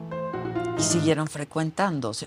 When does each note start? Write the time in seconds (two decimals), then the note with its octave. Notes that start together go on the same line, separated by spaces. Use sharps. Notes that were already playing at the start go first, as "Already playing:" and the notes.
Already playing: E3 A3
0.11 C5
0.33 A#1 F#4
0.45 F#4
0.55 F4
0.77 G#2 E3 A3 D#4
0.90 D4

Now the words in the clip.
Y siguieron frecuentándose.